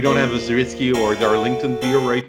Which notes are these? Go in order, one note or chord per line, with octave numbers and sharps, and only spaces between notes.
D#2 F3 A#3 D#5
C#4 E4 F4 D#5 G#5 C#6
A3 F#4 D6
C4 C#4 G#4 A4 B4 C5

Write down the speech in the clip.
don't have a Zaritsky or Darlington beer right